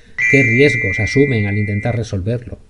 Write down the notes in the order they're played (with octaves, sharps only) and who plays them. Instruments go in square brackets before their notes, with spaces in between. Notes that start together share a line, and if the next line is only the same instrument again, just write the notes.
[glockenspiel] B6 C7 D7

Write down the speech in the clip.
¿Qué riesgos asumen al intentar resolverlo?